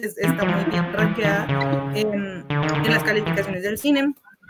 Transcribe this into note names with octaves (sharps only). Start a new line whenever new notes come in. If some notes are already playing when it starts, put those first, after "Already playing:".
E3
F#3
F3
F3
E3
D#3
C#3
D3
D#3
D3
D#3
E3